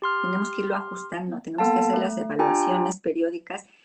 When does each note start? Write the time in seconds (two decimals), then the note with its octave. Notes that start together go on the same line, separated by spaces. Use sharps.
0.02 G4 C6 F6
1.58 A#3 B3 A4 F5 A5
1.93 A3
2.39 D4 F4 G4 G5 G#5 A#5